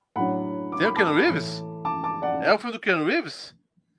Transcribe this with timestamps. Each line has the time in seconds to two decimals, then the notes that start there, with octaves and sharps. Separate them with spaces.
0.16 A2 F#3 D4 F#5 B5
0.72 D6
0.85 B5
0.96 A5 D6
1.29 A2 E3 A3
1.85 A5 D6
2.04 A5 D6
2.22 D5 F#5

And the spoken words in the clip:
Tem o Keanu Reeves? É o filme do Keanu Reeves?